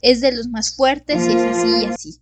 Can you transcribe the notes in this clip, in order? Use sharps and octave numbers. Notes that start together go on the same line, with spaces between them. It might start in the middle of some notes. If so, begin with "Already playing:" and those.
F3 A#3 F4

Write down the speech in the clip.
Es de los más fuertes y es así y así.